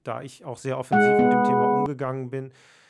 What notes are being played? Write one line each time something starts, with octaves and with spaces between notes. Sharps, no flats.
G#3 F#5
B3